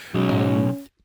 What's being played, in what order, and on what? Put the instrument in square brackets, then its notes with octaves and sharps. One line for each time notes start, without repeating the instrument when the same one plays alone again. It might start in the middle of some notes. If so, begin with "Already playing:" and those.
[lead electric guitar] B1 [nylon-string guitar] F#3 G#3 [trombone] C#4